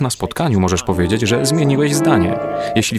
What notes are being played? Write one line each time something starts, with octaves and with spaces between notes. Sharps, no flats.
F#3 G3 B3 C#4 D4
E4 F4 G#4 E5
D3 D#3 F#3 G#3 A3
G#3 C4 C#4 D#4 E4
G#1 D2 C#5 D5 E5 F5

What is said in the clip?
na spotkaniu możesz powiedzieć, że zmieniłeś zdanie. Jeśli